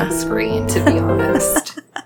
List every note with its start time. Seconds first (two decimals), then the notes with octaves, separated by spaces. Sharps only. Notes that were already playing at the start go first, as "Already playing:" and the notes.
Already playing: A#4
0.10 E3
0.30 A3
0.50 G1
0.70 G1
0.90 E3
1.09 G3 C5
1.19 A#4
1.29 G3 C5
1.40 D5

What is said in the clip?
on screen, to be honest.